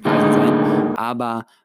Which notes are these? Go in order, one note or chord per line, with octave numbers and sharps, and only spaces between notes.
A2 D3 G#3 A#3 D#4